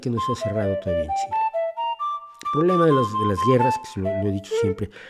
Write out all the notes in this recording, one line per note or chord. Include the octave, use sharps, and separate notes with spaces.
C6
E5
E5
D5
D5
G5
A5
E5
A#5
D6
D6
D6
C6
C6
C6
A5
E5
A4
A#4
A4